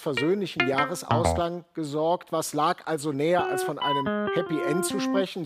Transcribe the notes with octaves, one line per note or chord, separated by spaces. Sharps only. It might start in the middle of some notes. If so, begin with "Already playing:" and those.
A#4
F4
C4
A#2
E2
F#4
B5
G#3
G4
F4
C4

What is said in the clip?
versöhnlichen Jahresausklang gesorgt. Was lag also näher, als von einem Happy End zu sprechen?